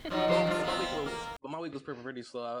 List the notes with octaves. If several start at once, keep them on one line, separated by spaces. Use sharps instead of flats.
F3 F#3 D#4
F3 G4 C5
G2 F4
B3 C4
A#3